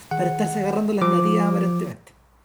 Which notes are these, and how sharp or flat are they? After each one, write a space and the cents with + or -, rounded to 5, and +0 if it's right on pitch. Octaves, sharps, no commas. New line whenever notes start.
D#3 +30 G#4 +0 F#5 +0
F3 +0 D6 +0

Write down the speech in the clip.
para estarse agarrando las nativas aparentemente